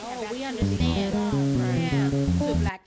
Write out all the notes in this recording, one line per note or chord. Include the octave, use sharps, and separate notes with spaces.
G2
E2
G3
G#3
C#3
B2
E3
C#3
C#3
F2
D4
E2